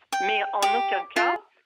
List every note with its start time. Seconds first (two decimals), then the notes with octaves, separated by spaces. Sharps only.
0.12 G5
0.62 G4
1.16 F4